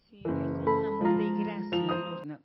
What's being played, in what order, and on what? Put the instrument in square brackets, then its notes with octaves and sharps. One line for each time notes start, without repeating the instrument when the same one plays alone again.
[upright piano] F#1 E3
[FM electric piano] A4 B5
[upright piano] F3 F4 [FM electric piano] G#3 A#5
[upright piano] F3 F7
C5 D#6